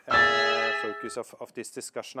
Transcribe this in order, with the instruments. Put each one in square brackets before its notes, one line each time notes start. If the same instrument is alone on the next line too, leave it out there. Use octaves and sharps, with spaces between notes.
[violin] G#4 E5 [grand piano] E6 A6